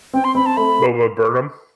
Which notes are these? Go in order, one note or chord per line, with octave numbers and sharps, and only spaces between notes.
C4 G5
C6
C4 B5
A5
A3 B5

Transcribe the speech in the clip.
Boba Burnham.